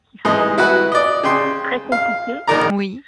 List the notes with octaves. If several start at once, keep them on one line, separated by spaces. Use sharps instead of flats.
G#2 E3 D#5
E4 F#4 B4 F#5
D5 D#5
C#3 G5 C6
F5
A#1 D#3 D#4 A#4 D5 A#5